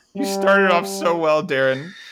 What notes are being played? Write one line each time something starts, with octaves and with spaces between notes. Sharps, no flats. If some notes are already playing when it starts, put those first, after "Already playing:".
G3
G3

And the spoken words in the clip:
You started off so well, Darren.